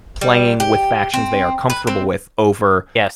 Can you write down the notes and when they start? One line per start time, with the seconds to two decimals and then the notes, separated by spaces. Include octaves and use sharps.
0.21 G3
0.60 G4
1.14 C4
1.70 B4
1.87 C4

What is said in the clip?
playing with factions they are comfortable with over Yes.